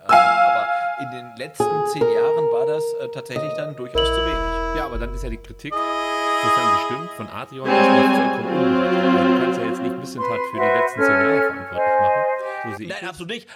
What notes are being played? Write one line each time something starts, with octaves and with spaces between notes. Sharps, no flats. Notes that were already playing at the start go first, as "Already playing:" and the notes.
F5 G#5 E6
G#4
A#4
D#5
A#1 E4 A#4 F#7
E1
F#1
E4 G#4 D#5
G3 G#3 C4 C#5 G#5
F#3 C4 F4
B4 C6
F#4 B4 C5 E5
C#4 A4 F6 G#6
C5 D#5 G#5
G4